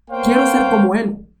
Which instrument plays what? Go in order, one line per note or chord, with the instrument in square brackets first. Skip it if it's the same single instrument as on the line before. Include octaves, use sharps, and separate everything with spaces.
[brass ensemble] A#3 B3 C5 C#5 F5 G5